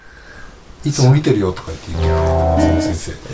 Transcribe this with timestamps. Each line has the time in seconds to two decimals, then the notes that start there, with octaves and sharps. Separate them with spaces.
1.94 E2 C3
2.57 D4 D#4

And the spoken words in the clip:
いつも見てるよとか言って言っとったよ、でもその先生。